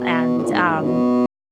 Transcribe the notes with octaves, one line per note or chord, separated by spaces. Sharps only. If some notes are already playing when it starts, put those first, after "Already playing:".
Already playing: B2
A2
A#2
G#2
G#2
F#2
B2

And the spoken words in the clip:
And, um,